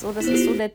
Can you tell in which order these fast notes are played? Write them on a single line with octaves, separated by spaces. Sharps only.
E4 B3 C5 G4 F4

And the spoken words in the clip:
So, das ist so der